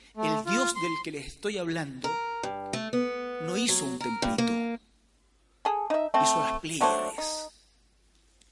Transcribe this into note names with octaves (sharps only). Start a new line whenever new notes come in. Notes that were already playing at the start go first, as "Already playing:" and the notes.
A3
F4
C6
A#4
G2
A3
B3
F#3
A#4
G2
A#3
G#4 A4
D#4 E5
A3 C4
F#3 A3 D4 C5
D#4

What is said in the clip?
el Dios del que les estoy hablando no hizo un templito, hizo las Pléyades,